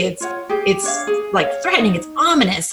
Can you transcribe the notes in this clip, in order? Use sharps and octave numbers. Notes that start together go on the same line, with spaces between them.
F4 C#5 F#5
G4 G#4
D4 C#5 F5
G#4
C#5 F5
D#4